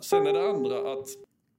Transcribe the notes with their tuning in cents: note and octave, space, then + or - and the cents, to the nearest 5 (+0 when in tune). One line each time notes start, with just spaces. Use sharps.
G4 +45